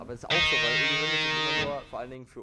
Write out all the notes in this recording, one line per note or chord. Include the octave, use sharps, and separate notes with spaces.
D#3 D#4